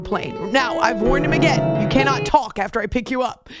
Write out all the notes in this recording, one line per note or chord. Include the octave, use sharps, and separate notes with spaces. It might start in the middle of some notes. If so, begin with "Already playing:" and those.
Already playing: F#3
A4
A4
E4
E4
F#3
B2 E3
C#3
A3
D#3
E4
B2
G#4